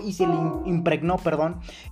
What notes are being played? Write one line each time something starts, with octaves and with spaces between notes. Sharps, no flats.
F#4
F4
E4
D#4